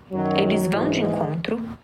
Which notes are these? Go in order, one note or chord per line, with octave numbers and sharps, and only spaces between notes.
F#2 D#3 F#3
F#3
G#2 E3
G#3